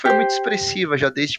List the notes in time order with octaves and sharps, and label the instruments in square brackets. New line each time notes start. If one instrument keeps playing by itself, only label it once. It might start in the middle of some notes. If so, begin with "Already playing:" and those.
[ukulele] G4 C5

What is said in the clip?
foi muito expressiva, já desde